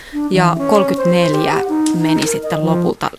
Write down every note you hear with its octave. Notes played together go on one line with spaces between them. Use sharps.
D4
E3
C#4
C5
G4
F#5
D#4
D#4
A#4
D#5
F3